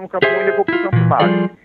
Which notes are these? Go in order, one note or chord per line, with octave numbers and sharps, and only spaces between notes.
G4 G#4 C5 E5
E4 F4
A#2 E3
F3 G3 F4 G#4 A4 D5